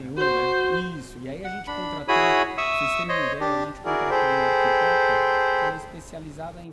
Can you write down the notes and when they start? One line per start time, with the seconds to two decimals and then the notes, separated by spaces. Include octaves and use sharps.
0.17 F#4 C5
1.44 F#5
1.67 D4 B5
2.08 E4 F#4 G#4 C#5 B5 D#6
2.58 E5 C#6 D#6 E6
3.09 C5 C#5 D#5
3.40 D4 G4
3.85 E4 F#4 G#4 A#4 D5
4.10 G#4 A4 C5 G5 B5